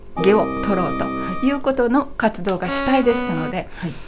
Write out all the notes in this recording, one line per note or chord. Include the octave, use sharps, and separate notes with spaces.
C2 A#4 D#5 G#5 D6
C#4
B3